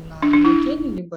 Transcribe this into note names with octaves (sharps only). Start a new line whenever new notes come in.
D4
D4
E4